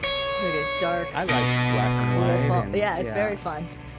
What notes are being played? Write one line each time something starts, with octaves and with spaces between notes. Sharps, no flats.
C#5
B2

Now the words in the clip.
Like a dark, I like black and cool white. and, yeah, it's very fun.